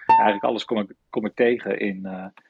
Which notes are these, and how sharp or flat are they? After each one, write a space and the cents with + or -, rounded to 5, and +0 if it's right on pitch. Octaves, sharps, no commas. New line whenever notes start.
A5 +35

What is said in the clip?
Eigenlijk alles kom ik, kom ik tegen in,